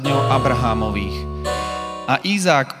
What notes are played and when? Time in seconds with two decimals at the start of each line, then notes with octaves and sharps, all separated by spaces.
0.05 A#2 C#3 C4 C#4 D#4 E4
0.28 D2 F#4
1.45 F#3 D#4 F#4 B4 C5 D5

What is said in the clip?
dňou Abrahamových. A Izák